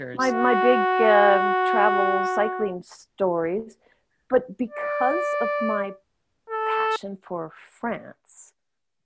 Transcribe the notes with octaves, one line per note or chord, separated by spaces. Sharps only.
F#4
D5
A4